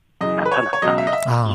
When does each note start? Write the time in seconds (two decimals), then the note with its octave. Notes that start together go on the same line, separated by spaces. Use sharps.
0.21 F#2 C#3 E3 D#5
0.46 B4
0.52 C#5
0.73 C#5
0.82 C#2 B2 F#3 D#5
0.98 E5
1.07 D#5
1.13 E5